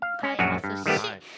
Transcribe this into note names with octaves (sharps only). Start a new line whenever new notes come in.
F5
C#4
A#1 F#2 F#3 F#4 A#5
G2
D#3 G3 A3 B3 G4